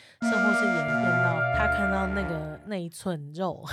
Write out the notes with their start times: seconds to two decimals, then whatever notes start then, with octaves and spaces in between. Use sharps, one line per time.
0.22 A#3 D5 E5 F5
0.88 B2
1.54 D2